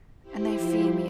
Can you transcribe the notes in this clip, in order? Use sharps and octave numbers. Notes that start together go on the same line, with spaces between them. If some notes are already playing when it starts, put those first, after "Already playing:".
E4 G4 C5
F3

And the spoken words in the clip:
and they feed me